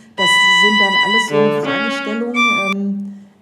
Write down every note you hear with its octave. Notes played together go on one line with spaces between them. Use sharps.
B5
D3
C#4
D6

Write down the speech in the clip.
Das sind dann alles so eine Fragestellung, ähm,